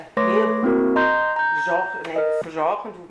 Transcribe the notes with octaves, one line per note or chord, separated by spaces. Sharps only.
A3 B4 C#5 C6 D6 A#6
A#3 C4 E4 F#4 A#4
D#5 A#5 C6 G6
A#5 G6
A#4 D#5